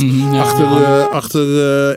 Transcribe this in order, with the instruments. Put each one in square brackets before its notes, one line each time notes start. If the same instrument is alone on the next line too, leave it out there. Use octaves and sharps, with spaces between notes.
[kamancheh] G#4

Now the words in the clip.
Mhm, ja, achter ja. eh, achter